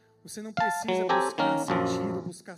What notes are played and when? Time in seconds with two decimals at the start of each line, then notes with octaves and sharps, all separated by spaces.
0.57 F5 A5
0.88 F#3
1.09 C4 G4 A4 C#5 G#5 A#5
1.38 D#3 A#3 C#4 A#4
1.68 A#1 F#2 F3